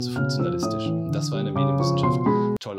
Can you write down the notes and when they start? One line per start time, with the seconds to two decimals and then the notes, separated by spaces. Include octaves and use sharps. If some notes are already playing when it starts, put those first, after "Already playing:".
Already playing: B2
0.16 C#3 F6
0.39 F3 E6
0.63 A2 D#6
0.86 E3
1.09 D3
1.33 G3
1.56 C#3 D6
1.80 F3 C#6
2.03 B2 C6
2.26 G#3 B5